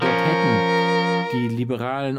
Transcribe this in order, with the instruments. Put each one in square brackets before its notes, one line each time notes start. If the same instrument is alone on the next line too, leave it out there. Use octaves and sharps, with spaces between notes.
[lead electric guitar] F3 C#4 [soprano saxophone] A#4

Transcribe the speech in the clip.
dort hätten, die liberalen